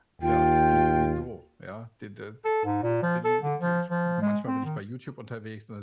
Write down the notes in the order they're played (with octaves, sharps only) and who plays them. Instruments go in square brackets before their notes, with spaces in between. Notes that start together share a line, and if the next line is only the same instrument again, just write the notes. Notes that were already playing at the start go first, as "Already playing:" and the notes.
[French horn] D#2 [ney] F4 [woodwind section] G5
[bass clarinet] A4
G#2
A#2
F3
A4
D3
F3
F3
G#3
C4
D#3